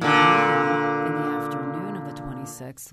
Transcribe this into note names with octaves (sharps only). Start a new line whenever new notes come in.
A#2 D3